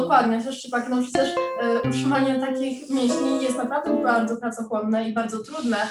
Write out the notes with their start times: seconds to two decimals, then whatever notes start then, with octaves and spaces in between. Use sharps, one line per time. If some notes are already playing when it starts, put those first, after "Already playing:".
1.15 F4
1.37 C5
1.84 C3
2.15 C4
3.09 E4 B4 C#5 D#5
3.86 A3 D4 E4 G#4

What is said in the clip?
Dokładnie, też szczepaki, no przecież utrzymanie takich mięśni jest naprawdę bardzo pracochłonne i bardzo trudne.